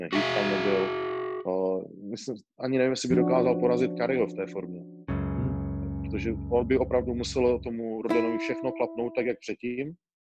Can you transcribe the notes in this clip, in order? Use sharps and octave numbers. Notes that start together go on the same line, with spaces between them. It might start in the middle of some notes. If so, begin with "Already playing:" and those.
F#4 G#4 E5
F3 C#4 D4 F#4
C#2 F#2 C#3
E4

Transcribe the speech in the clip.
Heat tam nebyl, Uh, myslím, ani nevím, jestli by dokázal porazit Kariho v té formě. Hmm. Protože on by opravdu musel tomu Rodenovi všechno klapnout tak, jak předtím,